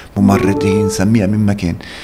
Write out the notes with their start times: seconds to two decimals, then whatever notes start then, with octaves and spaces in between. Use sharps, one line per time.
0.18 B3
0.30 F#4
0.42 D4
0.54 A4